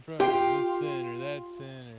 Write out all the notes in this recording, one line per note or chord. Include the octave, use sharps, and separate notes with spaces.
F4 G4 G5 C7